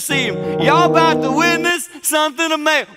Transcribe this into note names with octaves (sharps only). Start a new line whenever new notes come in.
D#3 F#3
D#3
D#3
D#3 E3
B3
B3
A#3
A#3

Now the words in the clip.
see him, y'all about to witness something amazing.